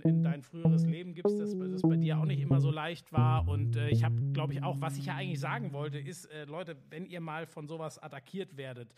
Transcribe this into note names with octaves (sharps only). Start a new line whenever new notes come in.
E3
E3
G#3
F#3
E3
D#3
C#3
C#3
B2
E2
F#2
G#2
A#2
A#2
C#3